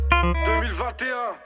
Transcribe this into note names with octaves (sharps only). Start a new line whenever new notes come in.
F4
F3
E4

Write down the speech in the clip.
2021,